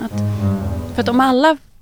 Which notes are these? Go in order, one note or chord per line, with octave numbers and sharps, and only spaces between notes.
G#2
G2
E2
G2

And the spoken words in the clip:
Att, för att om alla